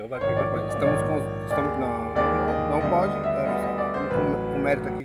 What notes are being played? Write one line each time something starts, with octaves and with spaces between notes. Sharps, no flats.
C5
A#1 G#2 D#3 C#5
D5
D#5
D5
C#5
A#1 G#2 D#3 D5
D#2 D#3 G#3 D5
D#2 D#3 G#3 D5
D#5
D2 D3 G3 B3 D#5
D#5
E5
D2 D3 G3 B3 D#5
D#5
D5
C5
A1 A2 F#3 B4
A2 F#3